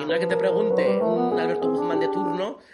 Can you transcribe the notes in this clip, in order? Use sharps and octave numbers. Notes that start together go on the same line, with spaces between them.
F3 B4
A#4
A#4
F#3 B4
C5
G3 B4
A3 A#4
B3
B3 G#4
C4 G#4
D4
D4 G4
D4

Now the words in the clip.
y no hay que te pregunte un Alberto Guzmán de turno